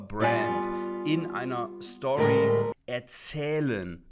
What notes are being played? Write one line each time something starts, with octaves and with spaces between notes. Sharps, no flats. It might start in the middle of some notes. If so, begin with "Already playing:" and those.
G3 B3 F4 D5 G#5
D2 A2 G3 G#3 A#4 G5